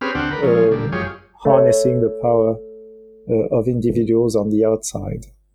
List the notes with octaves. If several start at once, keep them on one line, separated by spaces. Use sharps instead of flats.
C4 C#4 G4 G#4 B4 F6
D2 C4 D4 F#5 G5
A#4 B4
F3 G#3 C#4
A#2 D3 G3
F#2 G#3 F4 G4 G#4 C#5
A3 C#5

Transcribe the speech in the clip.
um, harnessing the power uh, of individuals on the outside.